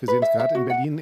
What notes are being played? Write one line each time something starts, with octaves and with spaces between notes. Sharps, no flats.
B4
E5
E5
F#4
F#5